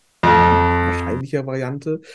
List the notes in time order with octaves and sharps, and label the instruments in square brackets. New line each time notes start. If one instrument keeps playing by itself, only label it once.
[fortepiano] F2